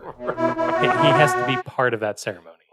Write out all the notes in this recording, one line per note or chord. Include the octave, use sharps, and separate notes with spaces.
B2
B2 E4
B2 E4
B2 F#4
B2 E4
B2 F#4
B2